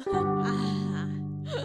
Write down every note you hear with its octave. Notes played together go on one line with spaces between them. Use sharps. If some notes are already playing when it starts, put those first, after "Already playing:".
G4
G2 D3 G3 F#4